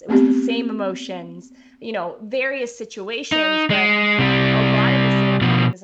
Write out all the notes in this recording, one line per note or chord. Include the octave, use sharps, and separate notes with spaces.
A3 B3 C4 G4
D#4
G#3
C3 G3
B2 F3